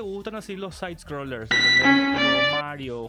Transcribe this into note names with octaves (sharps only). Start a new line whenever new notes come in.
B6
C#4
D5